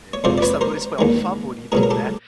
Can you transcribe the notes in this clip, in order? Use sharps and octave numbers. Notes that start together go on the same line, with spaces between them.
C#5
F2 C3 F3 G#3 C5 D5
D5
B4 C#5
A#4 C5
D#2 D#3 G#3
C#2 B2 F#3 G#4 A#4
A#4
G4 A4